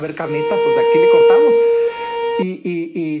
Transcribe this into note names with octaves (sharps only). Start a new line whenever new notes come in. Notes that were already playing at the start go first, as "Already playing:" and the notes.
A#4
A#4